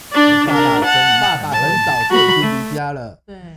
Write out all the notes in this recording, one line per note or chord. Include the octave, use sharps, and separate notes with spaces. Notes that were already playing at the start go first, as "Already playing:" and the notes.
D4 D5
D4 A#4
F#5 A5
A5
F#4 B5
A3